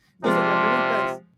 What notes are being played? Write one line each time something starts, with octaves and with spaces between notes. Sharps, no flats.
C3 F3 G#3 C4 D4 F4